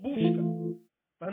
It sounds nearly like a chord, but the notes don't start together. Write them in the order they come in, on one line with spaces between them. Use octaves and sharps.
A3 E3 F4